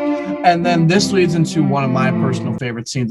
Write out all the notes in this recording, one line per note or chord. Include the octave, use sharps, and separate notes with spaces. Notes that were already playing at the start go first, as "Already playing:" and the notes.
Already playing: D4 F4
G3 B3
F2 C3 E3 G3
G3
F3 A3
A2 E3